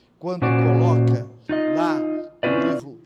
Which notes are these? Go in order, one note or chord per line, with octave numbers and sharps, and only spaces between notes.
A#2 C#4 F#4 C5 D5
D#4 F4 D#5
C4 C#4 E4 F4 B4 D5